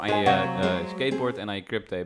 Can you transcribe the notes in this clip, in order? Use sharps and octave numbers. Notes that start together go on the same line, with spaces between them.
G#3 F4 C5 G#5
C3 F#3 F5 F#5
G#3 G#4 C5
C4 G#4